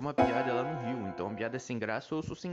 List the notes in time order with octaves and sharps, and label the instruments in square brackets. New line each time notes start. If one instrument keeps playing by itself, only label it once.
[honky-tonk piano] C4 F4 B4 E5 F#5 G#5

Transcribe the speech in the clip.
uma piada e ela não riu. Então a piada é sem graça ou eu sou sem